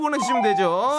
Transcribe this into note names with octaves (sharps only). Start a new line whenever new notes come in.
C6
F#5
B5
F5
G5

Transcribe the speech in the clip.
보내주시면 되죠?